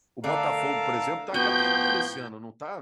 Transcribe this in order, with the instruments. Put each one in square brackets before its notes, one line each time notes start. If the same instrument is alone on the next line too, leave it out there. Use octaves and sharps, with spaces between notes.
[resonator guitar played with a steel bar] D3 A3 D4 [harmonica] A4 A#4 F5
[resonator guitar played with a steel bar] A2 F#4 G#5 [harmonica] F3 G5 [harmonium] B3 [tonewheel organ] G6